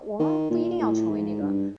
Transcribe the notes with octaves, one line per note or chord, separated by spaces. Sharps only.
D#3
A#2
A2
G#2
G2